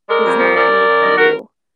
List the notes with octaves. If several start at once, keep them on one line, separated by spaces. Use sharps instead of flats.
G#3 A#4 D5
F2
F3
F#2 A#4 D5
F#2
F#2
D#3
D#3 F#4 A#4